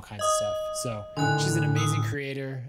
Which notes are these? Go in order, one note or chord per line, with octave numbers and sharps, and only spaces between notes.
D#5 D#6
A2 D3 D#3 G#5 C6 F#6
D#6 E6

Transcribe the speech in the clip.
kinds of stuff. So she's an amazing creator.